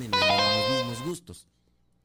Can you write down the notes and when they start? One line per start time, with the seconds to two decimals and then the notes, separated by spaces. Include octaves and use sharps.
0.13 B4
0.22 D#5
0.30 F5
0.39 C5